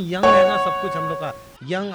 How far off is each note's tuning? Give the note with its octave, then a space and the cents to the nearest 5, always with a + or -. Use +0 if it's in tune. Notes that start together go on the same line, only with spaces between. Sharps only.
C#5 -10 F#5 +10